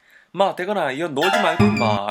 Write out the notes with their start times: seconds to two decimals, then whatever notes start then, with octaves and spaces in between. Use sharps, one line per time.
1.22 G5 A5 E6 F6 G#6 A6
1.33 D#5 F5 B5 G#6
1.59 A2 G#3 D6 D#7
1.77 D7